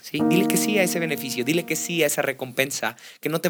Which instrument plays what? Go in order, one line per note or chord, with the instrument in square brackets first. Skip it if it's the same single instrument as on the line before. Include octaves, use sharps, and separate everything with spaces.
[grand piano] D#3 A#3 D#4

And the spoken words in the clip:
¿sí? Dile que sí a ese beneficio, dile que sí a esa recompensa, que no te